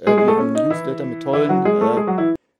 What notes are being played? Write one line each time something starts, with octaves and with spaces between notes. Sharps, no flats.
G#3 G#4
G#3 G#4
A3 A4
C#4
D#4
E3 E4
E3 E4
F#3 F#4
G#3 G#4
A3 A4
G#3 G#4
F#3 F#4
E3 E4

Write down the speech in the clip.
Äh, wir haben ein Newsletter mit tollen äh,